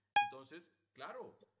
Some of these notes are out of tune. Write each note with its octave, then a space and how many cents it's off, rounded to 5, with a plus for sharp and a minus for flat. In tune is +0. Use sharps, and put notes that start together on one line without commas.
G#5 -20